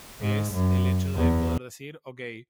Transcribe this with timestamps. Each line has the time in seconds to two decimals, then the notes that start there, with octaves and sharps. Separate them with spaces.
0.21 G#2
0.52 F#2
1.16 E2